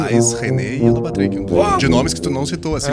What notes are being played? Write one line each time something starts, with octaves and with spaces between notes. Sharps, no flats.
A#2
C3
A#2
G2
F2
E2
F2